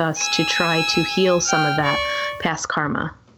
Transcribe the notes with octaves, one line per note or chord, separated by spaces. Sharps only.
G#5 E6
G5 F6
D5 C#6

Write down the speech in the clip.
us to try to heal some of that past karma?